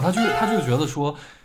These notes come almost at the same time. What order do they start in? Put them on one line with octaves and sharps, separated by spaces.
F5 F#5 G#4 A4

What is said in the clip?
他就是他就是觉得说，